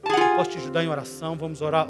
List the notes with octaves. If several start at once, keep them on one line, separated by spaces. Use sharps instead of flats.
F4 G#4 F#5 G#5 A5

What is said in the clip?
Eu posso te ajudar em oração, vamos orar.